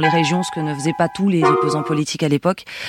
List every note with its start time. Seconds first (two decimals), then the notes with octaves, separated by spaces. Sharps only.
0.03 G5 G#5 B5
1.42 F4 F#4 A#4 C6 D6 D#6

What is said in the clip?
les régions, ce que ne faisaient pas tous les opposants politiques à l'époque.